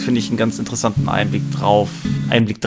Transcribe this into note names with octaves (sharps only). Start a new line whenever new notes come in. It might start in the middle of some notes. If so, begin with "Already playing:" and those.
Already playing: E3 G#3 C#4
C#3 E3 G#3 C#4
C#3 E3 G#3 B3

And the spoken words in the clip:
finde ich, einen ganz interessanten Einblick drauf, Einblick